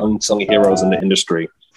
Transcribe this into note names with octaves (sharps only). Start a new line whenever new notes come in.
E5
F#5